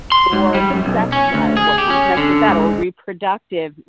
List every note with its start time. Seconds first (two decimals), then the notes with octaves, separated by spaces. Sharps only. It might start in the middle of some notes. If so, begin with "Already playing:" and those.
0.12 C6
0.33 G#2
0.54 G3
0.70 F#2
0.85 B1
1.12 C#4
1.34 D2
1.57 G#4
1.78 G4
1.90 C#4
2.17 D3
2.49 G#2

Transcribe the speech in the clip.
Or the sex life, what comes next with that, or reproductive